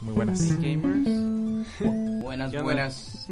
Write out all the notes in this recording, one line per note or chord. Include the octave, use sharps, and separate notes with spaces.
G#3
F#3
E3
D#3
E3
D#3
C#4
C#4
A3
A3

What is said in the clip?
Muy buenas. Hey gamers. buenas, buenas.